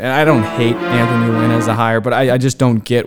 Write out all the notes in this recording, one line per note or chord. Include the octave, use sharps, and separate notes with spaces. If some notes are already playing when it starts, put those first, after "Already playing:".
E3 F#3 A3 D4 E4
F3 F4
F3 G#3 C4 D#4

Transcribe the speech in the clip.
And I don't hate Anthony Lynn as a hire, but I, I just don't get